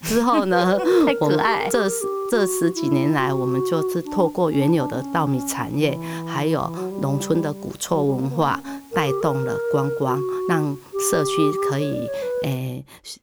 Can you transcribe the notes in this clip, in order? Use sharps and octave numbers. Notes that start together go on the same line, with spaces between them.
B4
C#5
B4
A#4
A#4
A#4
G4
A#4
G4
A#4
G4
F#4
E4
F#4
D4
C#4
D4
D4
C#4
E3
E3
F#3
G3
F#3
G3
A#3
B3
A#3
C#4
C#4
A#4
G4
A#4
F#4
G4
C#5
D5
C#5
B4